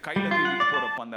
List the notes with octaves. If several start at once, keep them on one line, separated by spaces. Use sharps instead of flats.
G3
F4
F#5
D5
A5